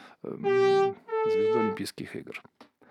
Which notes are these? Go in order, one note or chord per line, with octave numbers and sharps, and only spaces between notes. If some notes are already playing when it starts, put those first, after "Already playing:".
G4
A4